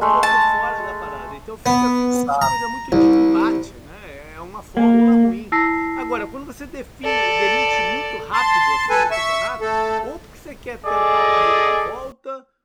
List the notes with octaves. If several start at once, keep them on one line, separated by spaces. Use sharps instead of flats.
G#3 A3 C6
A5
B3
A#5
C2
A#3
E4 A5 E6 A#6 C7
A4 D5
A5 C6
A4 B4 G#5
E5 C#6 E6
A3 A4
G#4 A4 D5 D#5